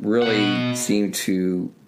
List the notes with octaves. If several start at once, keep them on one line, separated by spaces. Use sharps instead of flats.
B2 F#5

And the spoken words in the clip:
really seemed to